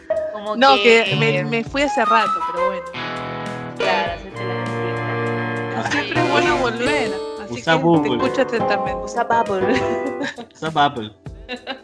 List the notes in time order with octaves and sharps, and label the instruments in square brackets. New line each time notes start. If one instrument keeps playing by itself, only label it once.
[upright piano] D#5
D#6
D3
[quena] G#5
D#6
E6
B5
C5
[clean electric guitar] B2 E3 G#3
[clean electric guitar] G3 B4 [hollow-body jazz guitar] A#4 D5 E5
[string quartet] A#2 D3 F#3 [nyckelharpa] A#3 C6
[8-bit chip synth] B2 [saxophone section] F4
[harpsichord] D4 D#4 A4
[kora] D3
B3 F#4 C5
G#3 C4
B4 D#5
B3 F#4 G4
F4 B4 E5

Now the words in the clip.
como No, que, que me, me fui hace rato, pero bueno. Claro, hacerte la distinta. Pero siempre es bueno volver. Así Usa que Bubble. te escucho atentamente. Usa Bubble. Zap Apple.